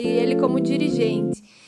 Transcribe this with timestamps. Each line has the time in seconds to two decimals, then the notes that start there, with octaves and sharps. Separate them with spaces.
0.04 F3 A3 C#4 F4 A4
0.48 E3 G3 B3 E4
0.90 D3 F3 A3 C4 F4